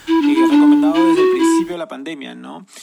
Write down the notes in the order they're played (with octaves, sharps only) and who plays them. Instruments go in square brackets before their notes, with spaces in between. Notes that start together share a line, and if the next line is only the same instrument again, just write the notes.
[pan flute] E4
D4
E4
D4
E4
F#4
E4